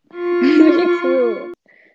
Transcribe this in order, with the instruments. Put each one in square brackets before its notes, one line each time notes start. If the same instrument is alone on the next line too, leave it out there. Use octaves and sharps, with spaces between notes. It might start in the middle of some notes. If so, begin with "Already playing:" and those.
[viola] F4 C#6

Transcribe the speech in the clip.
Me too.